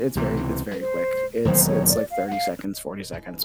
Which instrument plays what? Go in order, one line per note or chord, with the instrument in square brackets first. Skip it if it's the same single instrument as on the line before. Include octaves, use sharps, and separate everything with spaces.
[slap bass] C#2 C3 E3
[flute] B4
C5
[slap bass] E1 D#2 D#3 F#3 [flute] C5
[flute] C#5
D5
F5
F#5
F5